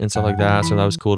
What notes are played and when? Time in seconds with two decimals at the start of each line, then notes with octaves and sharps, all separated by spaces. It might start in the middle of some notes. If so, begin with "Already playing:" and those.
0.15 F#2 F#5
0.29 F#5
0.39 E3 G#5
0.62 E3 B5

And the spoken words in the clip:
and stuff like that. So that was cool